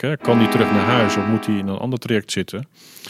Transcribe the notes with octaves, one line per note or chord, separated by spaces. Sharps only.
G#3 B3 D#4 E4 F#4 G4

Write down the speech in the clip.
Hè. Kan die terug naar huis of moet die in een ander traject zitten?